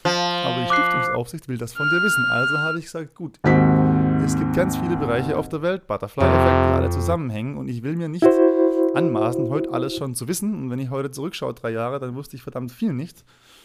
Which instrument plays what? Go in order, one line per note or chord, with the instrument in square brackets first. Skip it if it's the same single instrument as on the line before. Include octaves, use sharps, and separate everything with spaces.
[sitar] F3
[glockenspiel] D6 F#6 C7
[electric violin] F6
[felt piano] D#2 G#2 D#3 C4 F#4 B6
[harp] F2 [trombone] C3
[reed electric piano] E4 F#4 C5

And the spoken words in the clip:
Aber die Stiftungsaufsicht will das von dir wissen. Also habe ich gesagt, gut, es gibt ganz viele Bereiche auf der Welt, Butterfly-Effekt, die alle zusammenhängen und ich will mir nicht anmaßen, heute alles schon zu wissen. Und wenn ich heute zurückschaue, drei Jahre, dann wusste ich verdammt viel nicht.